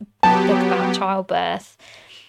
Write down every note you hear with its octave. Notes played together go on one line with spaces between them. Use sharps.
F#3 B3 G4 A5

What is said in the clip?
book about childbirth